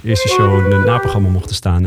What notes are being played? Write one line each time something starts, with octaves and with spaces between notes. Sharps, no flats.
C5
F#4
B4
B4
G4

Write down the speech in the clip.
eerste show in het naprogramma mochten staan.